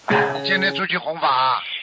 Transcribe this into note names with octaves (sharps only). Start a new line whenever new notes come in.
C#3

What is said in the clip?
你天天出去弘法啊，